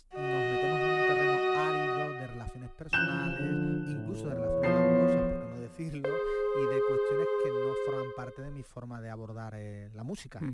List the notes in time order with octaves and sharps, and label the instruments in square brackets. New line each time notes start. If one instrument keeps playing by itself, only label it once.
[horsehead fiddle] F#4 D#5
[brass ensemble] E3 F3 C#4 [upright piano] F#6 G6 E7
[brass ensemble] D3 F3
A2
E2 B3 C#5
[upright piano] F3 C5 C7
[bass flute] G#4 [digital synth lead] C5